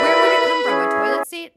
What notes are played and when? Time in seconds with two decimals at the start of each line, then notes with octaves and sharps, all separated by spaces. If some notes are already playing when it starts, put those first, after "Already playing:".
Already playing: E4 G4 A#4 B4 D5
0.64 C#4 E4 G#4